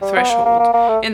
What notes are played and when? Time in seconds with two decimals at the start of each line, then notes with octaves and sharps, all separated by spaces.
0.02 G3
0.16 B3
0.30 A#3
0.45 A#3
0.59 A#3
0.74 A#3
0.88 A3